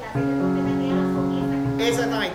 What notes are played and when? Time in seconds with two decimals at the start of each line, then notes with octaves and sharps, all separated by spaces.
0.15 C#3
0.40 F#3
0.65 C#3
0.90 F#3
1.15 C#3
1.40 C#3
1.65 C#3
1.91 C#3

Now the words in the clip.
las siete trompetas que hablan son estas que Exactamente.